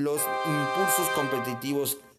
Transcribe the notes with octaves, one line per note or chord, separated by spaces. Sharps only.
G4 C5 D#5 G5